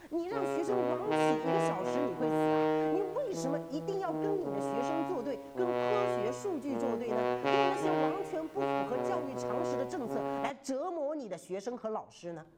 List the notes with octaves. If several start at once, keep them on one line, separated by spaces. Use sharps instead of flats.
C#3
B2
D#3
E3
B2
D#3
E3
E3
D#3
C#3
B2
A#2
B2
C#3
D#3
C#3
B2
B2
C#3